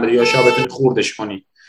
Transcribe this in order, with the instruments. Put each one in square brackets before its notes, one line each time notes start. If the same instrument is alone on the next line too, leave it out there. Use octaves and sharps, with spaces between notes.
[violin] A4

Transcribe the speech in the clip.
بدی یا شا بتونی خوردش کنی.